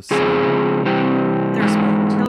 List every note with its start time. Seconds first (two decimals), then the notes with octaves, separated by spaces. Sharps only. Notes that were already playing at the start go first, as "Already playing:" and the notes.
0.11 C#3 F3 G#3 C4 G#4
0.85 C3 E3 G3 C4
1.60 G#2 E3 G#3